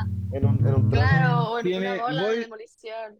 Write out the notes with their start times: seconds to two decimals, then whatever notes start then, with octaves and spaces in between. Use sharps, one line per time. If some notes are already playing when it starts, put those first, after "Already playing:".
Already playing: F#2 A2
0.42 G#2 B2
0.59 A2 C#3
0.76 G#2 B2
0.94 F#2 A2
1.11 C#3 E3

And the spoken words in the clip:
En un, en un trono. claro, o en Tiene- una bola voy- de demolición.